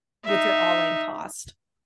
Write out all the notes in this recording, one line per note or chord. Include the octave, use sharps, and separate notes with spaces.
D#4 E5